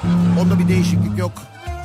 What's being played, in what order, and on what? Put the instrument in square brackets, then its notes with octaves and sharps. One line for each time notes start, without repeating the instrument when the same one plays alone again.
[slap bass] G#2 F3
G#2
G#2
G#2
G#2